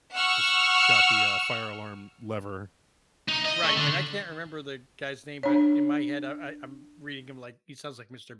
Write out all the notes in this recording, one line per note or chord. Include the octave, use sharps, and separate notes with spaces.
F#5 C#6 E6 F6
D#4
D#5
A3
D3
D4 C#5